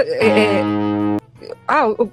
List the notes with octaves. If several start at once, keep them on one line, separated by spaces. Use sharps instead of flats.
G#2